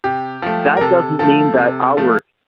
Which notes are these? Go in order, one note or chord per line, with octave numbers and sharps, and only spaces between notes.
C3 G4
F3 A3
A#4
C3 A4
F3 A3 A4
C3
F3 A3